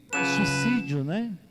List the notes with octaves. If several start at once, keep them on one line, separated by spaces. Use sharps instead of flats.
C#3 F#3 C#4 F4 B4 E7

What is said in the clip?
suicídio, né?